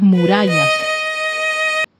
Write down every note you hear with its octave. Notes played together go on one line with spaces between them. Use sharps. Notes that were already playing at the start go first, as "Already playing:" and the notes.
B4
D#5
D#5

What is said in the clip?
murallas